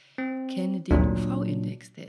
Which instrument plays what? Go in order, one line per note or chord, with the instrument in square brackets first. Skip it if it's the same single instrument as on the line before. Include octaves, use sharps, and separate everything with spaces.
[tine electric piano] C4
[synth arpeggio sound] G#1 D2 [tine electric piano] A#2 F#3 D4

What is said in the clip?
Kenne den UV-Index. Der